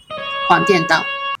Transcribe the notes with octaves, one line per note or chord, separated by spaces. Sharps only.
D#5
C#5
C#5